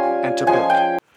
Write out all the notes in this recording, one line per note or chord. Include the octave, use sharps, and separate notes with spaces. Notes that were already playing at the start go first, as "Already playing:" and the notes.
Already playing: G3 C#4 F4 G#5
F3 G#3 C#4 G#5
G5